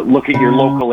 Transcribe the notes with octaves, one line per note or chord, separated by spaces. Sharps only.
C#3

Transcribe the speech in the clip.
look at your local